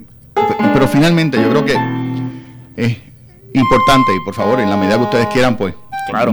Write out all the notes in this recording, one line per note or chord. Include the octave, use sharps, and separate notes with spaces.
G#4 A4
G#3 D4
A3 C4 C#4
B2 E3 C4 A5
C6
G#3
G5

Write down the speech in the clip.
pero finalmente yo creo que es importante y por favor, en la medida que ustedes quieran, pues claro.